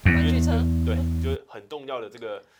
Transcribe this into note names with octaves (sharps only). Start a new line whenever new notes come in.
E2